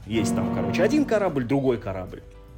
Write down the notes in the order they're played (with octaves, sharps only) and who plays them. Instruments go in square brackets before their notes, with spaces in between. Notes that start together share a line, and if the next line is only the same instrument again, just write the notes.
[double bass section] A#1 E2 B2 F#3 A#3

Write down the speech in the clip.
Есть там, короче, один корабль, другой корабль.